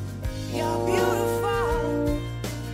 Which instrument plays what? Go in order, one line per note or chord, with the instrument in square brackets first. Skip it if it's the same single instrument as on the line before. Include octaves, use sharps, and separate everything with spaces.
[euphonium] A#2
[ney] F#4
A#4
[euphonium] D4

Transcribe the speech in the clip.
You're beautiful.